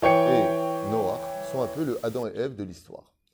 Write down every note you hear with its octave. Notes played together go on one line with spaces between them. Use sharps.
E3 C#5 G5 C#7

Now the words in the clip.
et Noach sont un peu le Adam et Ève de l'histoire.